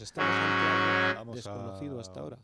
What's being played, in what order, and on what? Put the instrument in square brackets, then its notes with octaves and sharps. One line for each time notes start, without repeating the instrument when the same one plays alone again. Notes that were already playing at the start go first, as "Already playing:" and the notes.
[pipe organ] G#2 F#3 C#4 F#4